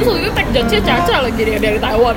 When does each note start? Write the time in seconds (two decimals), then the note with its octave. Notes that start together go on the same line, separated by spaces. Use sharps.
0.10 D4 A#4 B4
0.40 D5 B5 C6
0.61 G3 A3 A#3
0.84 C3 A#3 F4
0.97 F3 G#3 F4